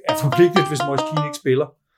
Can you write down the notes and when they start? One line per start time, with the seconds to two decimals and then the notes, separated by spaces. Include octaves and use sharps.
0.09 D#4
0.32 F4
0.56 G4
0.80 F4
0.98 D#4
1.17 D4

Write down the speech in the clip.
er forpligtet, hvis Moise Keane ikke spiller.